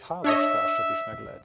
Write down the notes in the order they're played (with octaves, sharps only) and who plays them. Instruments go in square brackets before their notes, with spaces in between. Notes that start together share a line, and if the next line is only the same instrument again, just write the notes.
[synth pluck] D4 C#5 D#5 [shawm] E5